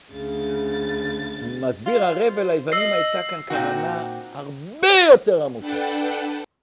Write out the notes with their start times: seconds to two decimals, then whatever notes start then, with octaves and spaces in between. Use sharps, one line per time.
0.12 D2 C#3 A6
1.86 F4
2.20 C5
2.72 D#5 E6 C7
3.50 A#2 C4 D#4 F#4
5.60 D4 A4 B4 F#5 G5 A5